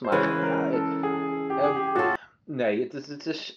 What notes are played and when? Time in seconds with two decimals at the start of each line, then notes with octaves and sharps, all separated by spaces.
0.04 C5
0.12 C#3 E3 G#3 B4
0.43 A#4
0.73 A4
1.03 G#4
1.50 G4
1.63 G#4
1.76 G4
1.95 A3 C#4 F4 F#4 A4